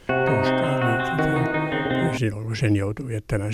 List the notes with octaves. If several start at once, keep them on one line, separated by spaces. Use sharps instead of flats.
C3 F#4
D#4
C4
C4
F#4
C4
D#3 F#4
E3 D#4
D#3 D#4
C#3 C4
C#3
C3 C4